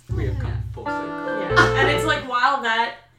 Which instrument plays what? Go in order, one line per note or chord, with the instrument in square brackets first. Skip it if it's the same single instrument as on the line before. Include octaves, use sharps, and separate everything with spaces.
[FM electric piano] C2 G2 A#2
[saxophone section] E3 D4 [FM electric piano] A5 F6
[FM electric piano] C5 G6
[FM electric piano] A1 A#2 C5 [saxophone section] A4